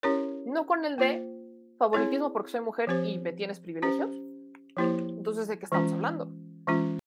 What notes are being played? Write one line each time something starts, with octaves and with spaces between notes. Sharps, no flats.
C#4 E4 G4 A#4 C#5
A#3 F4 C5
C4 E4 G#4 C#5
F3 C4 G4 C5
C#4 G4 C5
F3 A#3 E4 G4 C5
E3 G#3 C#4 F4
E3 G#3 C#4 F4